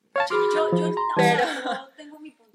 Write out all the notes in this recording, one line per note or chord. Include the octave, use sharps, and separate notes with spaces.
C#5 F5 A5
F#4 G#4 B5 C6 D6 F6
F3
A#5 C6
E3 G3 A5 G#6